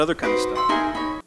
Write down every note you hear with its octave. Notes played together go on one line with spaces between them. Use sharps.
D#4 F#4 B4 C5 D6
F#5 C6 E6
D#4 E4 G#4 A#4 A#5
D#4 C#5 B5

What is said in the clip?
other kind of stuff.